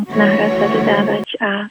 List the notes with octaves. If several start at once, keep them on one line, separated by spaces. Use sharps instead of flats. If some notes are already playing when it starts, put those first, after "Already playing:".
D3 E3 G3 A3 F#4 C#5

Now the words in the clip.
nahrádzať a dávať a